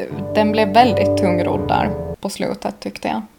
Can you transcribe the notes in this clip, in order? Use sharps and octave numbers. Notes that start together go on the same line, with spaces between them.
G1 G2 D3 A3 D4
G1 G2 D3 A3 D4
F1 E2 D3 F3